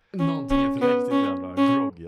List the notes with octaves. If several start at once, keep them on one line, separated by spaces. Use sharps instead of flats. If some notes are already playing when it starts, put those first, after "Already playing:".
C#4
C#4
B3
C#4
C#4